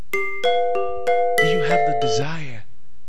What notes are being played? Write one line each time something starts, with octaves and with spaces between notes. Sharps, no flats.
G4 C7
B4 F5
G4
B4 F5
A4 B6
D5 F5
A4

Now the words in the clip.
Do you have the desire